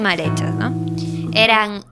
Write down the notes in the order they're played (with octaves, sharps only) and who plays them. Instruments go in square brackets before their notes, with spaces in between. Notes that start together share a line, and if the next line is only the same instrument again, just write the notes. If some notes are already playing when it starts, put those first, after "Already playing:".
[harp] A2 E3 B3 D#4 F#4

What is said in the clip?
mal hechas, ¿no? Eran